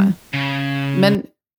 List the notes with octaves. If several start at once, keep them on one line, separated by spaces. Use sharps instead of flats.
C#3